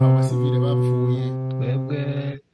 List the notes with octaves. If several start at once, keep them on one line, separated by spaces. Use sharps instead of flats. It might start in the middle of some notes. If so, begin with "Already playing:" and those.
Already playing: C3
B2
C3